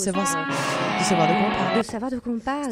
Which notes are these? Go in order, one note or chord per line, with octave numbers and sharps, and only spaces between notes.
C#4
C#3 E3 C4 D4
D3 F3 F#3 A3 C4 D#4
G#3 A3 B4 F#5
C#3 F#3 C4 C#4 F#4
F#3 E5